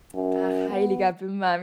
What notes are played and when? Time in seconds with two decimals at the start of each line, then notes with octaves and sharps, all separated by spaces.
0.14 F#2
0.70 B3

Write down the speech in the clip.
Ach, heiliger Bimbam.